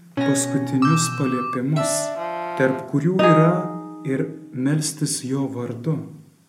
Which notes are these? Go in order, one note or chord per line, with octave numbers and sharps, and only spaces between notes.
B2 C#4 G#5 A#6
D6 E6 G6
D4 E5
F3
D#4 G#4